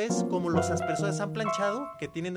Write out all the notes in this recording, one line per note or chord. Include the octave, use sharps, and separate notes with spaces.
F3 F#3 A#3 B3 C#4 F4
F#2 F3 F#4 B4 E5 F5
E5 F5
D#3
E5 C6 C#6 E6